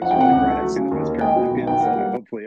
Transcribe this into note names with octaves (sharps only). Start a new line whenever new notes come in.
F3 F#5
G5
C3 F#5
C#2
A3
F#3
C#3
D#2
A#3
G#3 G5
B2
B1
B3 G5
A#3 F#5
G3